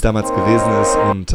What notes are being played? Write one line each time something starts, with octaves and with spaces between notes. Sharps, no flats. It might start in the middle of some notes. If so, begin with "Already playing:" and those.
A#3 C4 D#4 A#4 C#5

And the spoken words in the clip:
damals gewesen ist und